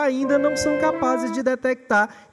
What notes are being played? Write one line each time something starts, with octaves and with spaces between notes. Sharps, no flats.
G1 D3 C5
E4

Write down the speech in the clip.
ainda não são capazes de detectar